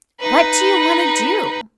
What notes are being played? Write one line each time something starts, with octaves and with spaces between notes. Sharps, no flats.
D#4 B4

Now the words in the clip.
what do you want to do?